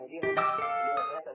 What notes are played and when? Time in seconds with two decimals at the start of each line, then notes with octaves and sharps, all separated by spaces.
0.23 G4
0.37 D#5 G5 D6 E6
0.58 A4 F5
0.97 D#6